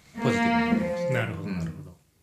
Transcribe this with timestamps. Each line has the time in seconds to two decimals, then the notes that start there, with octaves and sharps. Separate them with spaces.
0.19 A#3
0.76 F3